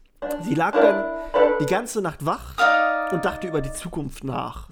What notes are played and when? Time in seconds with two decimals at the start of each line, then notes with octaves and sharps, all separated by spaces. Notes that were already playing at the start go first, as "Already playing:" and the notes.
0.22 D4
0.73 D4 E4 A#4 D5
1.34 D4 A4 B4 D5 B5
2.58 D#4 D5 F5 D#6